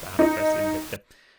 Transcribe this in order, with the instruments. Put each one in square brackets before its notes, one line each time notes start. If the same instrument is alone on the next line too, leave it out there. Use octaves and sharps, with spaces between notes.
[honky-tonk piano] D#4